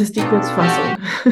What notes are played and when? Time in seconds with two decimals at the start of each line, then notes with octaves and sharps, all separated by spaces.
0.18 B2 C4 D4 D#4 F4 A4
0.59 F#4 G4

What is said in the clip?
ist die Kurzfassung.